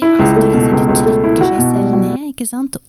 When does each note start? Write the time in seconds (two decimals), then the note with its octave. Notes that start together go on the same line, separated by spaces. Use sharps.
0.02 E4
0.19 C#2
0.36 A3
0.54 B2
0.72 C#2
0.89 C#2
1.06 A3
1.24 E4
1.41 F#4
1.58 B2
1.75 G3
1.93 F#4